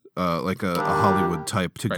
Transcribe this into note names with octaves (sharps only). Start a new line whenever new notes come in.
D#3 G3 A#3 D4 G4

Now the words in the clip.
Uh, like a, a Hollywood type to Right.